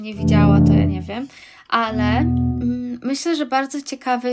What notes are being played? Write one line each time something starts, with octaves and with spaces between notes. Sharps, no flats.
F2 C3 E3 A3 D4
E2 B2 B3